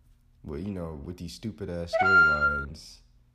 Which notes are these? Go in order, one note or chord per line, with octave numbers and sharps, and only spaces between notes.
E5
F#5
F6